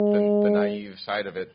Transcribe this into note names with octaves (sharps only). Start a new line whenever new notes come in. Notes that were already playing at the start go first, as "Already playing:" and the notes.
Already playing: G#3